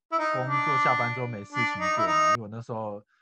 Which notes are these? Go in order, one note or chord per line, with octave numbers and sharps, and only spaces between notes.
E4
D#4
D4
D4
D#4
E4
D#4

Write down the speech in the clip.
工作下班之后没事情做嘛，因为我那时候